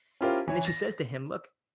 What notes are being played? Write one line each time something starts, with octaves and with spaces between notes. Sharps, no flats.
C#4 E4 F4 G4 A#4 C5
E3 C#5 G#5
A6 A#6